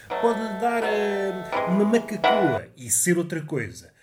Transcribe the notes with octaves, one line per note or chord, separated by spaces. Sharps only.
B2 F#3 A3
B2 F#3 A3
C3 E3 G#3
C3 E3 G#3 E5 F#5